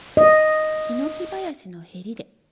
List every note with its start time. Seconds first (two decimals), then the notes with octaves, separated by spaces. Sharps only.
0.17 D#5